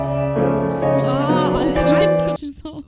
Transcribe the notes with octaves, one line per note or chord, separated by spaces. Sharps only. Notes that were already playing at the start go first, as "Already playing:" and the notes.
Already playing: C#3 D5 E5
F3 A3 C#4
C#3 C#5 D#5
F#3 B3 D4
E3 C5 D5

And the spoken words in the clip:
Recap Ah, zu Folge äh, 40 manchmal- oder so.